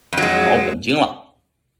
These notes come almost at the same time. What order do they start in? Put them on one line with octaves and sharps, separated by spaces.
F2 F#3 G#3